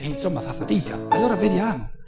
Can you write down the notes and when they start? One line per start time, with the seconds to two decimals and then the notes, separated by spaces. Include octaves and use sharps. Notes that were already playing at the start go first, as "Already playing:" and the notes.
0.11 C#4
0.35 E3
0.61 A1
0.86 A2
1.11 C#4 A4 A5
1.37 A3